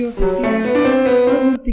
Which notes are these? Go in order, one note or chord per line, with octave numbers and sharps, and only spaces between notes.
G3
F#3
A3
B3
D4
C4
B3
C4